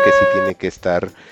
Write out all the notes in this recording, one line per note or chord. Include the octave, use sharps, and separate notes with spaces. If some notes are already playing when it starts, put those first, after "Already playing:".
Already playing: C#5